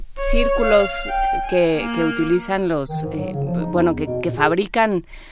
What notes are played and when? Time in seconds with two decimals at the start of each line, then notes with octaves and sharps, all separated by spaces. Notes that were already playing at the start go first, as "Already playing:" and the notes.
0.17 C#5
0.60 F5
1.08 G5
1.44 G#5
1.76 A#3
2.89 D#3
3.02 G#2
3.15 F#3
3.32 C#3
3.45 F3
3.59 D#4
3.75 E2
3.94 E2
4.06 B2
4.22 A#2
4.36 G#4